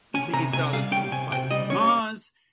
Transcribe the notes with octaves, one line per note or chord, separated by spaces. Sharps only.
C#4 G#5
C3 A#5
C3 G#5
G3 F5
C#4 G5
C3 G#5
C3 G5
G3 D#5
C#4 C#5